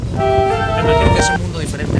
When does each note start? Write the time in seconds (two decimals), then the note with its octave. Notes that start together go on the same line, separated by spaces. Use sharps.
0.17 G4 E5
0.50 A4 F5
0.59 G5
0.68 E5
0.76 F5
0.84 A#4 E5
1.02 D5
1.18 G5